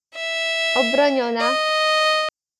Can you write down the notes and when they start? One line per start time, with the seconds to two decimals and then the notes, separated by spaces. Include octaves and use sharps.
0.15 E5
1.41 D#5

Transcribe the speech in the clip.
obroniona.